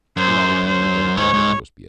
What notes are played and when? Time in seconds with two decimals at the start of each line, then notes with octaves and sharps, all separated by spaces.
0.17 F#2 C5
0.67 C5
1.17 G#2 C#5
1.34 G#2